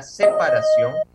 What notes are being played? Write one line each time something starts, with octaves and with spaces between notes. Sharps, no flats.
D#5